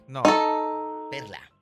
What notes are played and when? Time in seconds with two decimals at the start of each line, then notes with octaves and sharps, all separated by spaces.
0.25 D#4 A4